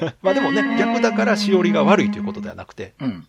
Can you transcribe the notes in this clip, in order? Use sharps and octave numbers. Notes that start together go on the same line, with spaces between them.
C#4
A#3
G#3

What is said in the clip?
まあでもね、逆だからしおりが悪いということではなくて、うん。